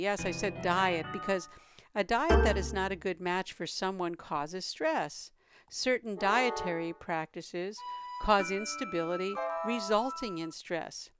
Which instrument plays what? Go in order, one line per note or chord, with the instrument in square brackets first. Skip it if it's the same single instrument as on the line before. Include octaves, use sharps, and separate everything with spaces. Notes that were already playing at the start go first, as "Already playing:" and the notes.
[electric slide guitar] F2 [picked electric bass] C3 E3 [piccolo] D#7
[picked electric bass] G#1 C3 F#3 [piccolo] E5
[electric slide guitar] G#3 F#4 G4 [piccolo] F#7
[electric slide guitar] D4 F#4 [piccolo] D#6
[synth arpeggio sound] C#2 A#3 G4 A4 G6 E7
[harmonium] D4 F#4 G#4 A4 D#5
[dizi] B5
[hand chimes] D4 F#6 D7 [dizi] E6
[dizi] C5 [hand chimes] E5 G#5 D6
[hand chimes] B5 [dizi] E6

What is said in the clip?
Yes, I said diet because A diet that is not a good match for someone causes stress. Certain dietary practices cause instability, resulting in stress.